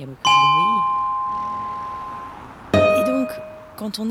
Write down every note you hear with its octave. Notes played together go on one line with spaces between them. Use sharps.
G#5 C6
D#5